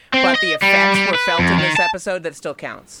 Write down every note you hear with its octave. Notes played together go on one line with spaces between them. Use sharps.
C4
D#5
G3
G3
B4
F2
D#3
A5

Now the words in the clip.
but the effects were felt in this episode, that still counts.